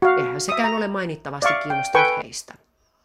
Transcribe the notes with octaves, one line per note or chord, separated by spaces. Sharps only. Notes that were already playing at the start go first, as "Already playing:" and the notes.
F#4 F5
E5 D#6
A#5
D5 E5 F5 C#6
G5
A4 B4 G5 G#5 C#6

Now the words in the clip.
eihän sekään ole mainittavasti kiinnostunut heistä.